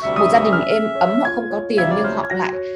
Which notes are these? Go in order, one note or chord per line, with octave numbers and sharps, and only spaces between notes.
D2 C3 G3 E5
D2 C3 G3 E5
D5
C5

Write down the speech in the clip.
một gia đình êm ấm, họ không có tiền nhưng họ lại